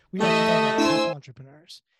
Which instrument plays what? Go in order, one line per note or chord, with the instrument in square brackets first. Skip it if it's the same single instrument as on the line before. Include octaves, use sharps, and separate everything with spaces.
[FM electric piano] E3 G4 [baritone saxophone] A3 [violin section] D#5 E5
[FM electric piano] D4 E4 [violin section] C5 G#5 E6